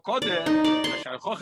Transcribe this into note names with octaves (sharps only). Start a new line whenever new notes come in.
D5
D#4
D5
C6